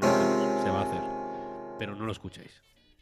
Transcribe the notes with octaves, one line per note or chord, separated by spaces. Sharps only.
C3 D#3 F3 G#3 C4 C#4